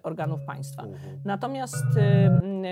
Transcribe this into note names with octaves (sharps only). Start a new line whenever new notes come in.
C#3
B2 D3
C#3 F3
C#3 F3